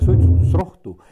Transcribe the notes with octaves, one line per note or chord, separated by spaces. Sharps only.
E2
B2
G#2
F2